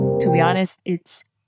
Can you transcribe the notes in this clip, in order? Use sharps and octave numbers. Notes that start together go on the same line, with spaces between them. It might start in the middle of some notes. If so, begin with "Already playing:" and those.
Already playing: C3 G3 A#3
G5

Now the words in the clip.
to be honest, it's